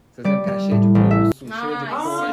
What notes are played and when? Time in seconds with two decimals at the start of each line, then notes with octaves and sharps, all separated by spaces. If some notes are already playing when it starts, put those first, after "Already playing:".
0.24 G3 D5
0.48 G3
0.71 A2
0.95 A1
1.11 E5